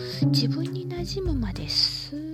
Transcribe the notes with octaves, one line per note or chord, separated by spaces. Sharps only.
C#3 C#4 D4